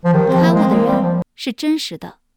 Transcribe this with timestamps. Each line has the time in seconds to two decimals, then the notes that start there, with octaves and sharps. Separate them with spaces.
0.04 F3
0.13 D#3 G3
0.28 C4
0.33 F3
0.43 A#3
0.53 G#3 C4
0.72 G#3 A#3
0.86 G3 C4
1.02 F3